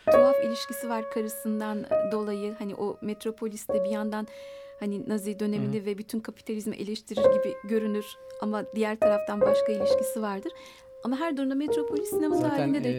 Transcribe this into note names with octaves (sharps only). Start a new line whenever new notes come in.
D#5
C#5
D#5
C#5
C#5
C5
D#5
C5
C#5
C#5
C5
A#4
G#4
G4
F4
D#4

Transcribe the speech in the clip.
tuhaf ilişkisi var karısından dolayı. Hani o metropoliste bir yandan hani Nazi dönemini Hı. ve bütün kapitalizmi eleştirir gibi görünür. Ama diğer taraftan başka ilişkisi vardır. Ama her durumda Metropolis sinema Zaten, tarihinde de